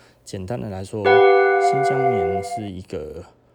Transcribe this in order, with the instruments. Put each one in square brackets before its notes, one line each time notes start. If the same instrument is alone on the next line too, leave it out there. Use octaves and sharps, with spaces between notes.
[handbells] G4 B4 F#5 [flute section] F5